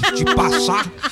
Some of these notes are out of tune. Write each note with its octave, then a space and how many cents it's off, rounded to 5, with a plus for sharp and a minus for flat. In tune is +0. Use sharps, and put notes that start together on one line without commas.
B3 -15 G4 -10